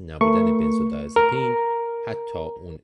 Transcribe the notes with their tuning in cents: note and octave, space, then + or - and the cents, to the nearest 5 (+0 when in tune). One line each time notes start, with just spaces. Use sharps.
A3 +30 A#4 +35 C#6 +0
A#4 +0 A#5 +0